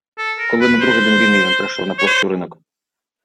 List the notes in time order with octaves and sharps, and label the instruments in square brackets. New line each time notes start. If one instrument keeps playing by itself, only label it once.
[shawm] A4
A#4
B4
C5
C#5
C5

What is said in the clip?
коли на другий день війни він прийшов на площу ринок